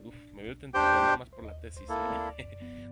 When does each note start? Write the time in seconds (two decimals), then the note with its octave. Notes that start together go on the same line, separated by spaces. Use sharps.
0.74 D4 G4 C5 G5
1.89 A#3 E4 A4